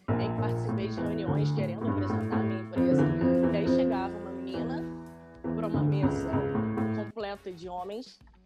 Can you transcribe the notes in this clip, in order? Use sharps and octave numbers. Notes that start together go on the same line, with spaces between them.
A#1 A#2
A#1 A#2
A2
E2 E3
D2 D3
A2
A2
G2
A2
A2
F2 F3
D3
E2 E3
F2 F3
E2 E3
F2 F3
E2 E3
E2 E3
D2 D3
C#2 C#3
C#2 C#3
A2
A2